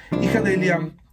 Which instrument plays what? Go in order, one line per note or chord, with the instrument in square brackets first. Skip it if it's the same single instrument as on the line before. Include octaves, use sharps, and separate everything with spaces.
[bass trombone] C2 [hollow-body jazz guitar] F3 D4 E4
[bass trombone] D#3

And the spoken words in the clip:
hija de Eliam